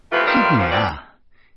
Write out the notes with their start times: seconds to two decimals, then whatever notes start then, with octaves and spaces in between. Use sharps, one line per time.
0.12 F2 C3 E3 A3 F4 B4
0.27 D#3 G3 B3 F4 D5
0.58 F#2 F3
0.71 F#3 B3 C4 D5